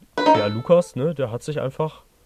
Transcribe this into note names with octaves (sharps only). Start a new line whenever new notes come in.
B4
D#4
A4